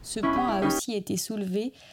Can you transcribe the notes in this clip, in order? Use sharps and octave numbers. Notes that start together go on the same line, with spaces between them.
B2 G#3 C#4 E4
G4
E4
C#3 A#3 C#4 D#4 G4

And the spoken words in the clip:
Ce point a aussi été soulevé